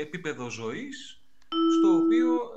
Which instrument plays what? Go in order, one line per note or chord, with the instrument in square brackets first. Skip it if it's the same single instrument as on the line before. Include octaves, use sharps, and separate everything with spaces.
[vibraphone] E4